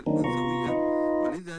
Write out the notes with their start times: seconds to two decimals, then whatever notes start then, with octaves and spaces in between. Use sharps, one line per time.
0.06 D#3 F#3 A#3 C4 D4 D#4
0.24 C3 B3 F4 A#5 C#6
0.68 D#4 F4 B4 D#5